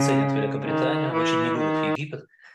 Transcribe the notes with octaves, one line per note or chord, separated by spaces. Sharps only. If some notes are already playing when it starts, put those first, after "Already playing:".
Already playing: C#3
D#3
E3
D#3